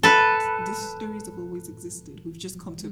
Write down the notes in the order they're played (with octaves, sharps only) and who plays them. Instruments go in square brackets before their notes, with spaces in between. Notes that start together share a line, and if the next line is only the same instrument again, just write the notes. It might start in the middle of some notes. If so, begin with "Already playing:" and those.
[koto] A4 B4